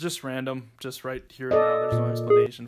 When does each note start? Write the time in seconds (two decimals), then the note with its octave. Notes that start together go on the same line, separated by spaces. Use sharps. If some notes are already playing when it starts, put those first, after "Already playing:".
1.51 A4 D5 D#5
1.92 A#2
2.30 G#4